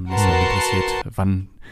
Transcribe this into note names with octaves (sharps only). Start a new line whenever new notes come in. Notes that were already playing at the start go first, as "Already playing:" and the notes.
F#4 A#4 B4 F#5 A5 C6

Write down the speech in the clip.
Man ist mhm. ja auch mhm. interessiert, wann